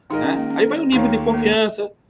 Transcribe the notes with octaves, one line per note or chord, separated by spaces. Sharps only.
D#3 G#3 D#4 F4 A#4 D#5
C#4
A#3
C#4
D#2 D#3 A#3 D#4 F4 C#5
A#3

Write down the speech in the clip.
Né? Aí vai o nível de confiança,